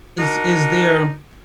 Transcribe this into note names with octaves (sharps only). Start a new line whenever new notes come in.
D4 D#4 F#4 A#4